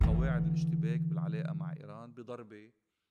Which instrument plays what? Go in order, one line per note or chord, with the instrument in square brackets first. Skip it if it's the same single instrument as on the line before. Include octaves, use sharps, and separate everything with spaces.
[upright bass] D3 E3